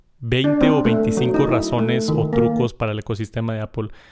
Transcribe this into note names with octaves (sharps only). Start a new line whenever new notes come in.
D4
C4
A3
F#3
D#4
E4
A3
D#3
A#3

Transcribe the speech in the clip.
20 o 25 razones o trucos para el ecosistema de Apple.